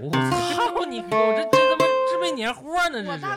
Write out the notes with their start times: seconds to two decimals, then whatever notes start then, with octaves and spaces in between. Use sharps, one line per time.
0.13 C3
0.31 F4
1.12 A3
1.53 C5
1.80 C5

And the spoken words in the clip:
我操你哥！我这这他妈这备年货呢，我大。